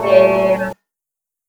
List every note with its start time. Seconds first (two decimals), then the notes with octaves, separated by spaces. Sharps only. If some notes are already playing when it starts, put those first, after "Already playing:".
Already playing: A#2 F#3 A3 C#4
0.10 C#5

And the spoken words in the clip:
de,